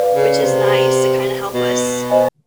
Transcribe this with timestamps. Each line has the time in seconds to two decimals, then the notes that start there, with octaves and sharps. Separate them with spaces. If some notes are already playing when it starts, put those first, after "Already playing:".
Already playing: B4 D5 F5
0.15 C#3
0.42 C3
1.54 B2
2.10 C5 D#5 G#5